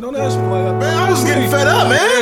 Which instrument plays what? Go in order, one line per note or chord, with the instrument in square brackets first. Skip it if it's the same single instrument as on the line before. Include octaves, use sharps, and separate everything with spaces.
[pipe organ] A2 A3 F#4